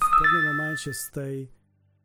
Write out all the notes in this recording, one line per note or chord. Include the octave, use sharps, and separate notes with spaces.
D#6
E6
A6